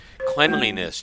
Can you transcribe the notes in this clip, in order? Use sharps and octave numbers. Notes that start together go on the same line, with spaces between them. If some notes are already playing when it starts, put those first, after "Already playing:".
C5
G#3 A3 D#4 F#4